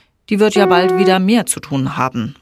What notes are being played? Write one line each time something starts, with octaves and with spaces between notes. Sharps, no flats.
F#4